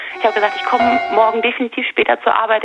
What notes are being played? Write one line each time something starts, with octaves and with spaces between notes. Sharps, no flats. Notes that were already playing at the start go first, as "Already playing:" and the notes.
F#4 G5
F5